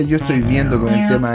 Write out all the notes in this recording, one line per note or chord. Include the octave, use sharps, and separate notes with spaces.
C#3
G#1
G#3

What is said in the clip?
yo estoy viendo con el tema